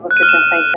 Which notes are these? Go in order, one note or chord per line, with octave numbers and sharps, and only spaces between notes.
F#6
D#7
F6
E7